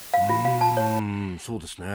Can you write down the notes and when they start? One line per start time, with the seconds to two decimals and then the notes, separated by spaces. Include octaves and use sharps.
0.14 F5
0.29 F4
0.45 F5
0.61 A5
0.77 C#5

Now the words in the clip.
うんそうですね、